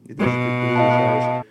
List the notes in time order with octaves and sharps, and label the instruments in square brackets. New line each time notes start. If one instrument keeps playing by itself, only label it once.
[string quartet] B2
[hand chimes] D#5 F5 A5